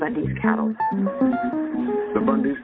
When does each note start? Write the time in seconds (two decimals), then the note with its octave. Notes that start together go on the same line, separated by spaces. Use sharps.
0.24 C2
0.44 A3
0.80 A5
0.92 G3
1.06 C#5
1.21 C4
1.33 F5
1.53 D#4
1.88 G#4
2.21 A3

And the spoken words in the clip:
Bundy's cattle. The Bundys